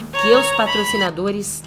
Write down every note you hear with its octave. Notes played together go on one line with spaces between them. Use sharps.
C#5 A#5
B5